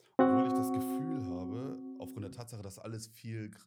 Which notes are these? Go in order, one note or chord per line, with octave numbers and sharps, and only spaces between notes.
C4 F#4 F#5 C#6